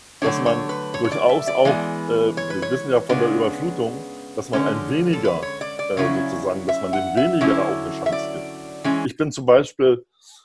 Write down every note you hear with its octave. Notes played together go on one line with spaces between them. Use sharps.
D3 F#3 A3 D4 C#5
C#5
B4
C#5
C#5
D5
E5
D5
E3 G#3 B3
C#5
B4
C#5
C#3 G#3 B3 D4
D3 G#3 C#4 A4
A4
B4
C#5
D5
D5
C#3 F#3 C#4 E4
E5
F#5
E5
D3 F#3 C#4 E4
E5
D5
E3 G#3 C#4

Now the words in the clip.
dass man durchaus auch, äh, wir wissen ja von der Überflutung, dass man ein weniger äh, sozusagen, dass man dem weniger auch eine Chance gibt. Ich bin zum Beispiel